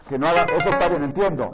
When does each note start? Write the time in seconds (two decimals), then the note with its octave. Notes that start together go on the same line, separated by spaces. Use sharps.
0.37 G#4
0.48 B4
0.60 F5
0.72 C#4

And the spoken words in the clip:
que no haga, eso está bien, entiendo,